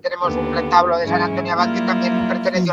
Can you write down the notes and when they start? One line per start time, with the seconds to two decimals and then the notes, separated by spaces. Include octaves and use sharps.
0.21 D#2 D3 B3 G4
1.02 G#2 E3 F#3 G#3 C#4 E4
1.56 F#3 G3 A#3 E4 F4